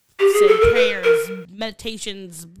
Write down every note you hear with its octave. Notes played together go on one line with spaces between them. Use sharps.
G4
G#4
A4
A#4
B4
A#4